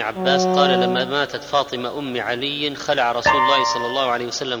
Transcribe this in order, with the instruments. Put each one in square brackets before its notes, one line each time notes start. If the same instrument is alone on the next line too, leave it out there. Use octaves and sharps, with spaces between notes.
[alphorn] F#3
[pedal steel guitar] D5 A#5 C6 D6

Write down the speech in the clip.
عباس قال لما ماتت فاطمة أم علي خلع رسول الله صلى الله عليه وسلم